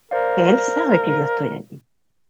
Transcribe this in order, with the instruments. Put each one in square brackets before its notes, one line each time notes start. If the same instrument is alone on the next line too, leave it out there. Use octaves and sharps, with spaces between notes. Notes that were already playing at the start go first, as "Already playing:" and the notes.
[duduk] A#4 [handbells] C5 D5 F5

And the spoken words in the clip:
que él sabe que yo estoy allí.